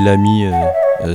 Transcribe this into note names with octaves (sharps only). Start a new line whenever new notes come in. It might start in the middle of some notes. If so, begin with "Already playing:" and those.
Already playing: A5
F#5
C#5
E5
C#5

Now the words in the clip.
l'AMI euh,